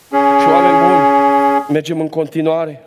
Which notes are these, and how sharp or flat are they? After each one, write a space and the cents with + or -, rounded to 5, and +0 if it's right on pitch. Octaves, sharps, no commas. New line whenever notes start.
C#4 +20 G#4 +0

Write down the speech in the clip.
Și oameni buni, mergem în continuare.